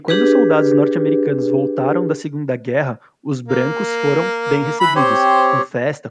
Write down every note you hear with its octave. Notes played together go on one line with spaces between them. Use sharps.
D4 G4 G#4 B4
A#3
E3 B5
C4 G4 C5 C#5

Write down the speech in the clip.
quando os soldados norte-americanos voltaram da Segunda Guerra, os brancos foram bem recebidos, com festa,